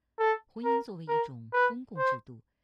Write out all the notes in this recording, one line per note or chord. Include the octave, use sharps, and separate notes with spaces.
A4
A#4
A#4
B4
C5